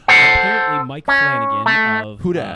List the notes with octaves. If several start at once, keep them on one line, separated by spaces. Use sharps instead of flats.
A4 C5 F#5
C#4
A3